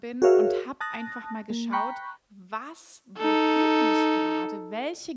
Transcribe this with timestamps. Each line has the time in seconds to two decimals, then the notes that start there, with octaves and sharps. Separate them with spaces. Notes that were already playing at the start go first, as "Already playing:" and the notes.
0.22 F#4 G#4 A#4 C#5 E5 F5
0.81 A5 D#6 F#6 A#6
1.50 A#3
1.72 G5 A#5 B5 C#6 F#6
3.18 D#4 A4